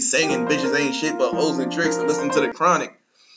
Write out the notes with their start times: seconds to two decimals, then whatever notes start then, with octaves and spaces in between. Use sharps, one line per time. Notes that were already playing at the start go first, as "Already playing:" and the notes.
0.22 G4
0.29 F3 A#4
0.47 C5
0.55 D4
0.64 A#4
0.81 A#3
1.07 F4
1.32 F3
1.58 D4
1.84 F3 A#4
2.01 A#4
2.09 D4
2.18 C5
2.30 C5
2.35 A#3 A#4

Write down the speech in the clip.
singing Bitches Ain't Shit But Hoes and Tricks and listening to The Chronic,